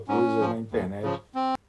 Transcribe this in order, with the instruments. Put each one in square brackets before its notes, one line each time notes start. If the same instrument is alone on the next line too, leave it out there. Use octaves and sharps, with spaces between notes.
[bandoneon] G#2 C#4
F3
D#2
C#3 F3
C4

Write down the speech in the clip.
coisas na internet.